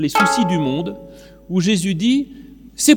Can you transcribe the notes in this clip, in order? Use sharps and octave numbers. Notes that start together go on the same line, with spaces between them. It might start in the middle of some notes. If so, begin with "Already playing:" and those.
C#4 G#4 A4